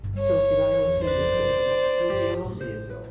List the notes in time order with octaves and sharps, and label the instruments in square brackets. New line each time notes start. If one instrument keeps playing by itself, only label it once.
[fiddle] C#5
C5 D5